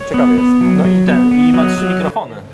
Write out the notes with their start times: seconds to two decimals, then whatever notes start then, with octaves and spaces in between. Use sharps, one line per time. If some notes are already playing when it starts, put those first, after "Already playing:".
Already playing: C#5
0.14 B3
0.38 B3
0.61 F#3
0.85 F#3
1.07 B3
1.31 B3
1.54 F#3 D#5
1.78 F#3